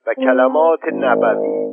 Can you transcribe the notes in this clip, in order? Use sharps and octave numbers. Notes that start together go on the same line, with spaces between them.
C4
G#1